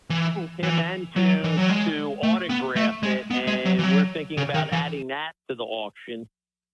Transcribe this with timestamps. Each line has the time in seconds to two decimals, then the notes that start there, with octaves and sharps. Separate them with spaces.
0.10 E3
0.63 E3
1.16 F#3
1.44 E3
1.58 F#3
1.70 G#3
2.23 A3
2.49 B3
2.76 A3
3.03 G#3
3.31 B3
3.47 G#3
3.65 F#3
3.79 E3
3.84 F#3
4.37 C#3
4.54 D#3
4.72 E3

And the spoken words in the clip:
Him and Tunes to autograph it, and we're thinking about adding that to the auction.